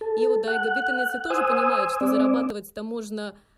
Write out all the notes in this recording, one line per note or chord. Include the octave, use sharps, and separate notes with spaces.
A4
F#5 F#6
C5 G#5 D#6 E6
C4 D5